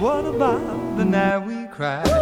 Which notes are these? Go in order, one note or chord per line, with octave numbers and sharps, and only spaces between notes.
G4
A#2
A#4
A#3 F#4
E4
B2 E4
F#3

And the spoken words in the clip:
What about the night we cried?